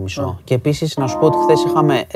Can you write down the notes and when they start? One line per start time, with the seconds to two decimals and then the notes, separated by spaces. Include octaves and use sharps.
0.97 D#4
1.08 F4
1.19 A4
1.30 D5